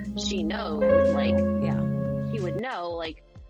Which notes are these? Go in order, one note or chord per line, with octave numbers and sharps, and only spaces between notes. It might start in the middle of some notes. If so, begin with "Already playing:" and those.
Already playing: C2 G#3
G#3
G#3
C5
F2 C#5
F2
C#3
F2